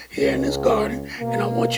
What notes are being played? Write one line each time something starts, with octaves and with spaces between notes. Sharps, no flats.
C#2
B2 A#3